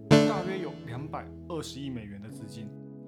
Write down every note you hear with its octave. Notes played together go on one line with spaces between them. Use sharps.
D3 A3 D4